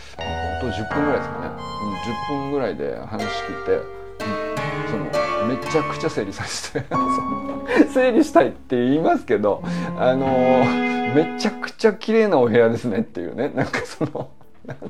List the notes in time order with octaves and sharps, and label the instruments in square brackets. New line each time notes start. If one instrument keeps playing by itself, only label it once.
[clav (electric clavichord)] E2 A#5 [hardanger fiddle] F#5
[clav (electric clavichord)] F2 C#3 A#3
[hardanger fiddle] C6
G#5 C6
[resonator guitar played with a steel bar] G4 A#4 F5
A3 D#4
D3 D#3 G#3
A3 C#4 F4 D5
D3 A3
[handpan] C4 [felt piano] C#6
[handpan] G#3 C#4
[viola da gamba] F3
B3 G#4